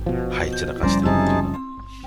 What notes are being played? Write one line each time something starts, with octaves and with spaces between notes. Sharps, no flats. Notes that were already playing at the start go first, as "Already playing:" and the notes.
B2 F3
F#1 F3 G3 C4 C#4 C5 D5 A#5
F#2 C3 D#4 G#4 A5